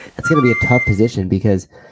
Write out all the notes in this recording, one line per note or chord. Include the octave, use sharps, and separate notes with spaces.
F6
D6
C7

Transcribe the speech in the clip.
that's going to be a tough position because